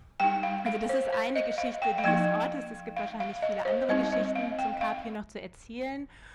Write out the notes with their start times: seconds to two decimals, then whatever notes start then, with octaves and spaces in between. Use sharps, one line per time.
0.20 G3 D#4 G5
0.43 F5
0.66 F5
0.89 C5
1.13 C5
1.36 D#5
1.58 F5
1.82 G5
1.98 F5
2.04 F3 A#3 D#4 G5
2.97 F5
3.20 F5
3.42 D#5
3.65 C5
3.89 G3 C4 D#4 D#5
4.12 D#5
4.36 F5
4.59 G5
4.81 F5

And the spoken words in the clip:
Also das ist eine Geschichte dieses Ortes. Es gibt wahrscheinlich viele andere Geschichten zum Capri noch zu erzählen.